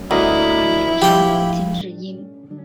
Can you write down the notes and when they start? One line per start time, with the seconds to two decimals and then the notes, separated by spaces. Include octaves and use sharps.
0.11 D2 E4 B4 D#5 A#5
1.02 F3 G4 G5